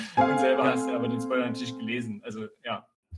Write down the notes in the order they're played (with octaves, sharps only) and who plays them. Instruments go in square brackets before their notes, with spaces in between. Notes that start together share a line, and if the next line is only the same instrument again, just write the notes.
[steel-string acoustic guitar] A3 C4 C5 [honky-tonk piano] F5 G#5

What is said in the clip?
und selber ja. hast du aber den Spoiler natürlich gelesen. Also ja.